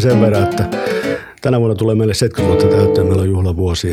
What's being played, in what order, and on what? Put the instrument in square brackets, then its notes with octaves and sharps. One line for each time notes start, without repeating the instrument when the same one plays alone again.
[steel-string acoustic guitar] F2 D3 G#3 C#4
C#3 F3 F4
F3 A3
B3 E4 G4 B4 C5 D5
F#3 A4
C#4 E4 A4 B4
G2 D3 D#4 A4 D5